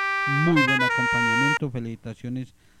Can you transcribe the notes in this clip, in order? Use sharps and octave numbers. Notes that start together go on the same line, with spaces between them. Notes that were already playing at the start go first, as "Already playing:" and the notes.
Already playing: G4
C5
G#4
B4
A#4